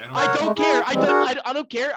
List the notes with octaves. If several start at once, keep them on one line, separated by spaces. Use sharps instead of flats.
A#4 C#5 F#5
G#3 A3
E4 G#4
E3 G3 G#3 C4
D4 F#4 G#4 A#4 F#5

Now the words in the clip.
I don't. I don't care. I don't. I, I don't care.